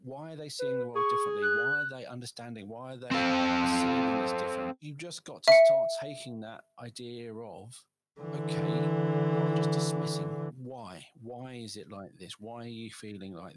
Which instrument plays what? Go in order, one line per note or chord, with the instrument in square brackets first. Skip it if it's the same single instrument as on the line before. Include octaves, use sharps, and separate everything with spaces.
[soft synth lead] B4
[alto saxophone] G#4 [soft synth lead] C#6
[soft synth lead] F#6
[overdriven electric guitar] C4 A4
[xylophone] E5 C#7
[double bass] D3 E3